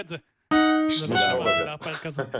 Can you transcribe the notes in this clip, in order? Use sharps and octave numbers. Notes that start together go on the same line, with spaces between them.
D#4 F#5
F#5
E5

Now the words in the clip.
את זה. זה לא לפרק הזה.